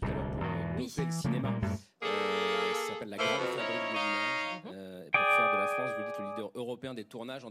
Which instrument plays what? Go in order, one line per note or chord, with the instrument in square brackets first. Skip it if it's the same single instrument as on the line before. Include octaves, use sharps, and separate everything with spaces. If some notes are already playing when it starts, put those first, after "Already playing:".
[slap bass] D1 C2 D3
E2 G#2 B2
E3
C#3 F3 A3 A#3
A#2 G3 G#3 A#3
F#2 A2 G3 G#3
[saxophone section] A#3 G#4 A4
A3 A#3 E4 A4 B4 C5
F2 B2
F3 C#4 D#4 E4 C#5
D#4 C#5 D#5 F5
[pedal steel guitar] G#4 D5 G5